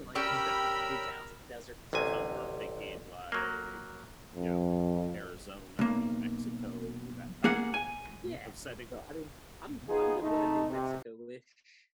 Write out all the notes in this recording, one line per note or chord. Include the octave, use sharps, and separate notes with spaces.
C#4 G4 A#4 D5 G5 B5 E6
A1 D2 C3 G#5
F#3 A#3
F2
B1 A#3
A#3 G#4 F#5
G#5
B3 D#4 F4 G#4
G#3 A3 D#4
C3